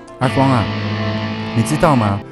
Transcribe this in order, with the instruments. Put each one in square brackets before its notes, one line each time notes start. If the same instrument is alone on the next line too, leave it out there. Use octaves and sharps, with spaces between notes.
[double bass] G#2 [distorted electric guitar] E3 A3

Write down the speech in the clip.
：“阿光啊，你知道吗？